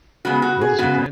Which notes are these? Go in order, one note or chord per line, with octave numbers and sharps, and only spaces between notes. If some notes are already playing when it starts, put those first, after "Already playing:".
C#3 G#3 B3 F#4
F#4
G#4
C#3 G#3 B3 F#4